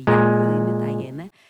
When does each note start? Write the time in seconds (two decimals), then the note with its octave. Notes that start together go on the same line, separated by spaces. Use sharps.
0.07 A#2 G#3